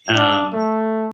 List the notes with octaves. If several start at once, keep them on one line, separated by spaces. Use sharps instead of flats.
D4
A3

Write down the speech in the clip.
Um,